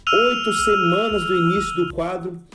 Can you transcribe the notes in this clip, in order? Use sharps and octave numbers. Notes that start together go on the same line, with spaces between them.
E6 F6 D#7 F7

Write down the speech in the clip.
oito semanas do início do quadro,